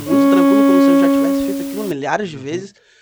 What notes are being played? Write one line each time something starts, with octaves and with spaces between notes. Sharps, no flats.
C#4